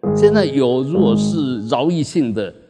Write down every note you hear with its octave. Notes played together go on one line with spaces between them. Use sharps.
G#2 D#3 G#3 G#4
G#2 D#3 G#3